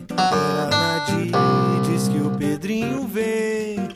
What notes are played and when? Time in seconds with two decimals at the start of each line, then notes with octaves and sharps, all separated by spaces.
0.18 F#3
0.32 F#2
0.72 D4
1.34 C2